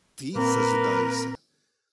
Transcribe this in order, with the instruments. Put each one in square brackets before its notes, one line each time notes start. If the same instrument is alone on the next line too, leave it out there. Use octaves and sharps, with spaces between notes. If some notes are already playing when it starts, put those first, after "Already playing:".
[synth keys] A#2 C4 [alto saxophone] A#3 [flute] A#4 [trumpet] B4